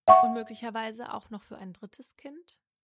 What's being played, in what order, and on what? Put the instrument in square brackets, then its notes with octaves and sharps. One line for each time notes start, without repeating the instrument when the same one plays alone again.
[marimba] E5 F#5 C#6